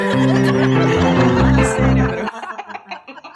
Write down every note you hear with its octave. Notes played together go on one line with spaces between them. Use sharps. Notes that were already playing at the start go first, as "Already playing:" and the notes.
Already playing: G3 B4
C3
G3
C3
E3 A4
A4
F2
C5
B2 C5
C2
A3 C5
C2
A3